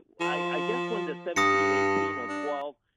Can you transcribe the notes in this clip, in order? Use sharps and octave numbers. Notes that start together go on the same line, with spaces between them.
F3
G2 D#6 A#6 C#7
D4